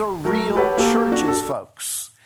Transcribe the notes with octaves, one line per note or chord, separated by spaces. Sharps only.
F#3 A3 A#4
G4 A4 B4 C#5 F#5
A#3 F#4 G4 A4
D4 F#4
A4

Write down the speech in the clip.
are real churches, folks.